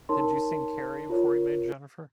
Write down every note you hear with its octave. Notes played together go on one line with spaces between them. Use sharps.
D#4 A#4 C#5 A5 C6
F4 A#4 C#5